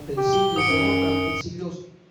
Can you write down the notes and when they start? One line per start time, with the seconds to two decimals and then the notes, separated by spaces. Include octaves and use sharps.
0.17 G4
0.33 G7
0.56 G#2 D#6 C#7 D7
0.69 F#2